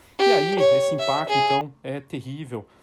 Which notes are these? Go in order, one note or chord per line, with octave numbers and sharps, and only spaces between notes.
G4
C#5
E5
G#4